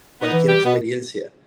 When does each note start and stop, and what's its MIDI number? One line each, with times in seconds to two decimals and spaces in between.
0.21 0.39 59
0.21 0.39 63
0.33 0.55 52
0.48 0.64 55
0.48 0.64 67
0.65 0.77 47
0.65 0.74 59